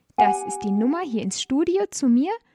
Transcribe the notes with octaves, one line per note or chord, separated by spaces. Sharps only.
G4 F#5 G#5